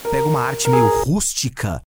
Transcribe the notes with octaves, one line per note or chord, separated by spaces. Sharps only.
A#4
A#4
G#4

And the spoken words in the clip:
Pega uma arte meio rústica.